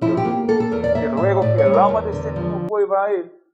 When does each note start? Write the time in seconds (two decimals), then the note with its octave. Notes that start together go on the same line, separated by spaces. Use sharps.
0.01 F3 E4
0.17 G4
0.25 A#3
0.48 A#3 A4
0.60 A4
0.72 E2 A#4
0.84 D5
0.95 A#3 E5
1.17 A2 E5
1.42 A2 D5
1.58 C#5
1.66 G3
1.73 A#4
1.89 E2
2.12 D3
2.36 F3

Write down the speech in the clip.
Dios mío, te ruego que el alma de este niño vuelva a él.